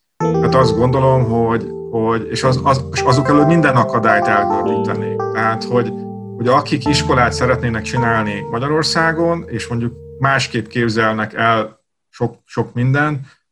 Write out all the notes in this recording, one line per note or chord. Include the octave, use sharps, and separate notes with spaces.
E2 E3 A#3 A4
G4
G4
A4
F2 D3 G3 A#3
G4
E5
C5
G4
F4
G4
F4
A4
A2 G3 A#3
G4
E2 D3 A3 A4
A#4